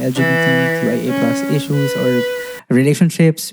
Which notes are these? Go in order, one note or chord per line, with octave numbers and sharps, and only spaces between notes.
E3
C#4
B4